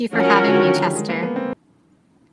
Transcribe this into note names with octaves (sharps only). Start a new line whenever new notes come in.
F3 C#4 F#4 A#4
F#3
F3
D3
D#3
F3
F#3
G3
G#3
A#3
B3
C4